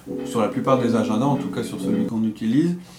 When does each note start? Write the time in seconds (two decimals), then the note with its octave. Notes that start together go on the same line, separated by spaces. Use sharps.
0.06 C#3 G#3 B3 F#4
0.64 B2 G#3 C#4 F#4 B4
1.22 C#3 F#3 A3
1.80 C#3 F#3 B3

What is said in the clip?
sur la plupart des agendas, en tout cas sur celui qu'on utilise,